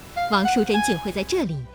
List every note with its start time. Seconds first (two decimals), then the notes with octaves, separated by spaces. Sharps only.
0.17 F5
0.45 F#5
0.74 G#5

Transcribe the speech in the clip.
王淑珍竟会在这里